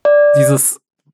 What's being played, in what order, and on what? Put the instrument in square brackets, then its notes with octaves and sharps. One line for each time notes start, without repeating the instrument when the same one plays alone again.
[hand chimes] D5